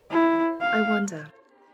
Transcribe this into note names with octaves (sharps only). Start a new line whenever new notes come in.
E4
F5